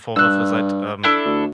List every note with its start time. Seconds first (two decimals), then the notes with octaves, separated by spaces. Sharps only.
0.16 G2 E6 F#6
1.03 D4 E4 A4
1.26 D2